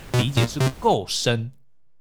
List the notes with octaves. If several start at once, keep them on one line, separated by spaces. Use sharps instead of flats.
B2
A#2
C3